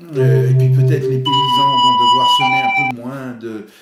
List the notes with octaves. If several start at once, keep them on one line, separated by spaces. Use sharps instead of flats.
C3
B5
G5